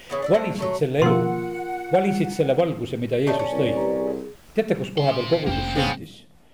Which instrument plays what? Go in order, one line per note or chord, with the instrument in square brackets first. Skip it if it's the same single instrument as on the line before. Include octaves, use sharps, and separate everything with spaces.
[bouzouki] C#3 E3 B3
D4 D5 E5
C4 D4 F#5
F#3 G3 A3
[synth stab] B2 F3 A#3 [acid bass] F4 [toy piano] A#4 C6 [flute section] F#5
[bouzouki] D#3 A3 D#4 [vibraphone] C#5 [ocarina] D5
[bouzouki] C#4
[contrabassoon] C2
[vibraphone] G4 B4 A#5
G#4
[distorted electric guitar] C3 C6
[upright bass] F1 C#4 [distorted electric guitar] A#3 C5 [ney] G5
[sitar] C#3 B3 C4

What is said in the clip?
valisid selle elu, valisid selle valguse, mida Jeesus tõi. teate, kus koha peal kogudus sündis?